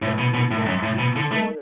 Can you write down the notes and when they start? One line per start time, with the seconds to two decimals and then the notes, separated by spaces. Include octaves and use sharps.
0.02 A2
0.18 B2
0.34 B2
0.51 A2
0.66 F#2
0.83 A2
0.99 B2
1.16 D3
1.32 A3